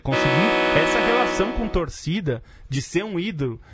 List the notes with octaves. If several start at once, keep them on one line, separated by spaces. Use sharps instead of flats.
E3 F#3 B3 D#4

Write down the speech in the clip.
Conseguir essa relação com torcida de ser um ídolo.